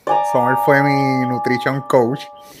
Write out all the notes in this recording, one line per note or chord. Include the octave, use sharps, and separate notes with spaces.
D5 G#5 A#5